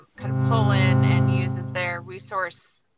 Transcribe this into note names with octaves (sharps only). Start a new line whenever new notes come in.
G#2 C3